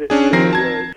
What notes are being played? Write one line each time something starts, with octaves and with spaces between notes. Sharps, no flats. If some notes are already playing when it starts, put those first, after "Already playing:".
C#4 D4 G#4
D#3 F3 C4 A#4 A#6 C7
A5 G#6